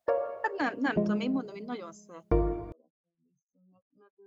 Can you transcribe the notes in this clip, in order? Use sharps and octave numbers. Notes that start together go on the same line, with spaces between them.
A#4 C#5 D5 F5
F3 G#3
G#1 D#4 F4 A#4 D6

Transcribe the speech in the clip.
Hát nem, nem tudom, én mondom, én nagyon szeretek emberekkel beszélni, meg,